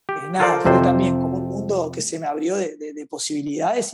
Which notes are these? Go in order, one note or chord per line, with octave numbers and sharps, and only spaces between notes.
G4
F4 A4 A#4 C5 D5
F2 C3 C5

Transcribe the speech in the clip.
Eh, nada, fue también como un mundo que se me abrió de, de, de posibilidades